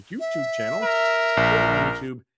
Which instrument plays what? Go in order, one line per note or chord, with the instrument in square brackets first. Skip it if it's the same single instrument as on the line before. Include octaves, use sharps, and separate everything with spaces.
[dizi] E5
[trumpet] A#4
[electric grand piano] A#1